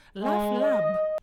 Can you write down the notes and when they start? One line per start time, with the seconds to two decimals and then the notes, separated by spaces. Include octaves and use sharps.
0.22 G#3
0.60 D#5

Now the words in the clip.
Laugh Lab